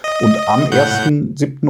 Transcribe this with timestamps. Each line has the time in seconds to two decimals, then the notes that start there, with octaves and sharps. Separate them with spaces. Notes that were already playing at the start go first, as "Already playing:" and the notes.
0.04 D#5
0.72 A2 F#5 G6